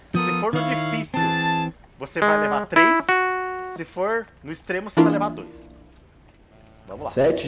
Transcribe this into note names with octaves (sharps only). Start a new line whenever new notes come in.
F3 B3 F4 A4 A#4 D#6
D#3 E4 C#5 F5
E3 C4 G#4 A5
G#3
E4
F#4
E3 A#3 D4 E4 F4